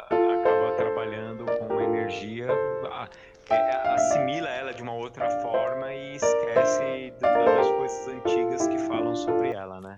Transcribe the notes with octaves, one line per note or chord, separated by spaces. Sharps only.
F4 A4
A4 C5
A4 C5
A#4 D5
G4 A#4
F4 A4
A4 C5
E5 G5
F5
E5
D5 F5
D5 F5
C5 E5
A#4 D5
C5 E5
D5 F5
A#4 D5
A4 C5
G4 A#4
F4 A4
E4 G4
D4 F4
F4 A4